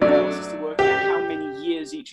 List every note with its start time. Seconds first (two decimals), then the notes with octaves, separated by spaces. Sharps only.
0.01 F#3 A3 D4 D5
0.79 G4